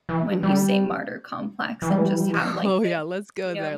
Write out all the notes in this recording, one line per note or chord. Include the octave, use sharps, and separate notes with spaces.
E3
G3
E3
G3
E3
G3
E3
G3
E3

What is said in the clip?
when mm-hmm. you say martyr complex and just how like oh the, yeah let's go there know,